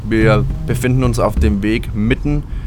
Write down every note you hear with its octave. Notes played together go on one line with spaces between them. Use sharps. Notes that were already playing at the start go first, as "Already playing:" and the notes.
C3
D#3
B2
A#2
D2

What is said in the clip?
Wir befinden uns auf dem Weg mitten